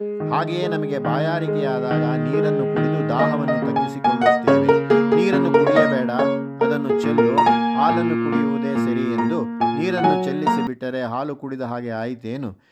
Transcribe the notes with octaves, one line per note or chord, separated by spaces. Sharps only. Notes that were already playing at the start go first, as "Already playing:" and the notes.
Already playing: G#3
D#3
G#3
D#3
G#3
D#3
G#3
D#3
A#3 D#5
D#5
C#3
G#5
A#3 G#5
F#5
D#5
C#3 C#5
A#4
A#3 G#4
G#4
C#3
A#4
C#5
A#3 D#5
C#3 C#5
A#3 A#4
G#4
A#2
A#4
A#5
A#3 G#5
A#2
A#3
A#2
A#3 A#5
A#2 G#5
F#5
F#3 G#5
A#3 A#5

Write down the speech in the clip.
ಹಾಗೆಯೇ ನಮಗೆ ಬಾಯಾರಿಕೆಯಾದಾಗ ನೀರನ್ನು ಕುಡಿದು ದಾಹವನ್ನು ತಗ್ಗಿಸಿಕೊಳ್ಳುತ್ತೇವೆ. ನೀರನ್ನು ಕುಡಿಯಬೇಡ, ಅದನ್ನು ಚೆಲ್ಲು, ಹಾಲನ್ನು ಕುಡಿಯುವುದೇ ಸರಿ ಎಂದು ನೀರನ್ನು ಚೆಲ್ಲಿಸಿಬಿಟ್ಟರೆ ಹಾಲು ಕುಡಿದ ಹಾಗೆ ಆಯಿತೇನು?